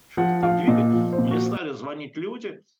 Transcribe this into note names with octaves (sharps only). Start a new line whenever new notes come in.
F3 F#5
F3 F5
A#2 D#5
F3
C5
A#2
F#4